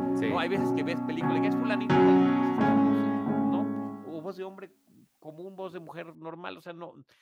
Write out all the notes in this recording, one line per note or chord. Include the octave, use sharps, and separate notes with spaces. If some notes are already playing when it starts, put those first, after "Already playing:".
Already playing: B2 F#3 C#4
B2 F#3 C#4
B2 F#3 C#4
B2 F#3 C#4
A2 G#3 C#4
A2 G#3 C#4